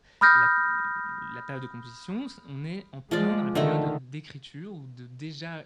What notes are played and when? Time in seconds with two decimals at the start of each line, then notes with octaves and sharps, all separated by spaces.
0.21 B5 D#6 F6 G6 A#6
3.11 F3 G#3 F4 D5
3.55 D3 D#3 A3 D#4